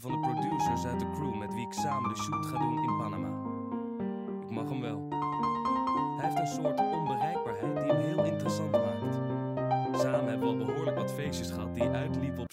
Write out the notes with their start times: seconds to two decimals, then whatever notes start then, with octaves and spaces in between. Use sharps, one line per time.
0.09 D#3 A#5
0.23 G5
0.37 G3 G#5
0.51 A#5
0.59 G#5
0.65 F2 A#5
0.93 G3
1.21 G3
1.48 G3
1.77 G#2 G#5
1.91 C6
2.04 G#2 D6
2.19 D6
2.32 D#3 D6
2.55 G#5
2.60 D#3 A#5
2.77 A#5
2.88 G#2 C6
3.16 C4
3.45 A#3
3.71 A#3
4.00 G3
4.28 G3
4.56 D3
4.84 D3
5.11 D3 A#5
5.22 C6
5.32 A#5
5.39 A#3 C6
5.55 A#5
5.65 C4 C6
5.76 A#5
5.87 C6
5.94 D3 A#5
6.22 D3 G5
6.36 F5
6.51 C4
6.65 D5
6.78 G#3 G5
6.93 A#5
7.06 G#3 G#5
7.21 G5
7.34 G#3 A#4
7.48 A#4
7.63 D3 C5
7.76 D#5
7.89 D#3 D5
8.17 G#2 D5
8.46 G#2 C5
8.74 A#3 D5
9.02 C3
9.30 C3
9.57 C3 D#5
9.71 G5
9.85 C3
9.94 C5
10.00 D5
10.13 C4 D5
10.42 C3 A#4
10.68 C3 G#4
10.87 D5
10.97 G3 C5
11.24 F2
11.52 F2
11.80 C3 D5
12.08 F2